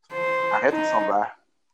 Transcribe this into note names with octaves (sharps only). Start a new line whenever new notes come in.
C5
D#4